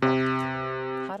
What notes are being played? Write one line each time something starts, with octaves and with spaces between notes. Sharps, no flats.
C3